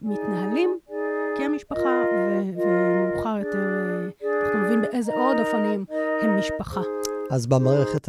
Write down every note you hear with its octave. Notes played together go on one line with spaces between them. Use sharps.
D#4 G#4 D5 G#5
D#4 G#4 D5 G#5
F4 A#4 D#5
F4 A#4 D#5
D4 G#4 D5
D4 G#4 D5
D#4 A#4 D#5 A#5
D#4 A#4 D#5 A#5
D#4 G#4 C5
D#4 G#4 C5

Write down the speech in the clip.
מתנהלים כמשפחה, ו- ומאוחר יותר אה, אנחנו נבין באיזה עוד אופנים הם משפחה. אז במערכת